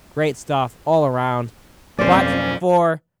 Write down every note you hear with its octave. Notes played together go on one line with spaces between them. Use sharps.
F2 B2 F#3 A#3 C#4 C5 D5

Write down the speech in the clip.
Great stuff all around. But for